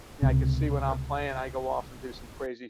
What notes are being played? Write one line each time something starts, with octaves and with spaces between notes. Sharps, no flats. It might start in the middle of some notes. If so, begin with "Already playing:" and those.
C#2 C3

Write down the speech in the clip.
you know, I could see when I'm playing, I go off and do some crazy